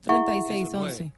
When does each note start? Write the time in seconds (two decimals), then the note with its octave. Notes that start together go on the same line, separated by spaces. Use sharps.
0.09 E4 G#4 E5 F#5 C#6